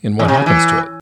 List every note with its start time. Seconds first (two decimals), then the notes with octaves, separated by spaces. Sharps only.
0.19 E2
0.28 C3
0.37 C#3
0.46 E3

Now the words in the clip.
in what happens to it.